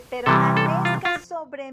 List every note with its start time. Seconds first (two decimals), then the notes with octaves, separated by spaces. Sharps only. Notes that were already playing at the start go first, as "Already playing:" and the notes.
0.26 C3 E3 G3 A4
0.57 A4
0.85 F4
1.05 F4